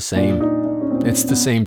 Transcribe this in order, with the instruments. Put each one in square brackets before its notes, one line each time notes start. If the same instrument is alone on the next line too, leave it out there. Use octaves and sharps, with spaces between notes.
[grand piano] A#2 D4
D#4
D4
C#4
A#2 C4
B3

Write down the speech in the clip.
same. It's the same